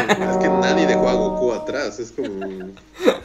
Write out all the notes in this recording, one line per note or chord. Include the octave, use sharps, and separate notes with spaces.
D#2 F#3 D#4